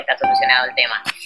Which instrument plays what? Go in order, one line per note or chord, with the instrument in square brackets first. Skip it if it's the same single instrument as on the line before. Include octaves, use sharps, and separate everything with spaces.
[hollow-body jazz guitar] G5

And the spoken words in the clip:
está solucionado el tema.